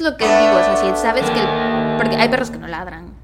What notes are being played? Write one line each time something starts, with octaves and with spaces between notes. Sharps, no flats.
A3 B3 D4
D#3 A#3 A#4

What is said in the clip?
lo que digo, o sea, si sabes que el... Porque hay perros que no ladran,